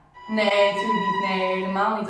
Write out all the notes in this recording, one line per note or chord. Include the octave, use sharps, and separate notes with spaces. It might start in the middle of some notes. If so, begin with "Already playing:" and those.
B5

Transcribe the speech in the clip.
Nee, natuurlijk niet. Nee, helemaal niet.